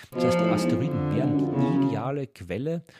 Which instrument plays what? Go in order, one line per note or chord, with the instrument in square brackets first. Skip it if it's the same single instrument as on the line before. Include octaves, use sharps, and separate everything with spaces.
[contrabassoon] B2 [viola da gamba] F3
[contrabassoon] A#2
A2
G#2
E2
F2
[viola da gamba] D3
[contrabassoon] G#2
G2
F#2
F2
[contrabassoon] E2 [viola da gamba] C#3
[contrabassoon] F#2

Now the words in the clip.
Das heißt, die Asteroiden wären die ideale Quelle